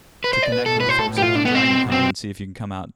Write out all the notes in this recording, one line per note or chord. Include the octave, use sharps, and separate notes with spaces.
B2 B4
C5
D5
A2 B4
A4
B4
C5
A4
B2
G4
F4
B2 D4
B3
C4
C3
C4